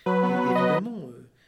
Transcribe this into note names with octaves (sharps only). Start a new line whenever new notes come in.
F#3 B4
B3
F#3
B3 D#5